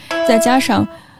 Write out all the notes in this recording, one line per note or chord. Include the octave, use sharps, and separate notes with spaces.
E4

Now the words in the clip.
再加上